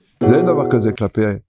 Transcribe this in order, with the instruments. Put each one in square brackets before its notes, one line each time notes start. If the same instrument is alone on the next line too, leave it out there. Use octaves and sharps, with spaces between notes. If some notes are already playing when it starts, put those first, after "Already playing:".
[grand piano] B2 [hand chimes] B3 E4 G#4 C#5 F#5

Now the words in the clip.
זה אין דבר כזה כלפי